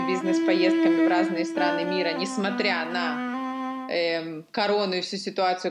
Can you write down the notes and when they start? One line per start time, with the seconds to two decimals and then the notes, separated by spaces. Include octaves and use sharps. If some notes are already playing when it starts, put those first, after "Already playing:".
Already playing: C4
0.23 E4
1.56 D4
1.86 D4
2.16 C4
2.45 B3
2.89 B3
3.33 C4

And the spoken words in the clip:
бизнес-поездками в разные страны мира, несмотря на э, корону и всю ситуацию,